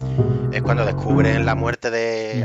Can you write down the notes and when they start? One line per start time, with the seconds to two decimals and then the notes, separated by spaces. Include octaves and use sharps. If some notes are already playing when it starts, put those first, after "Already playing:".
Already playing: C2
0.18 B2 G#3
0.64 F#1
1.10 F2 C#3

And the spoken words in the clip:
Es cuando descubren la muerte de.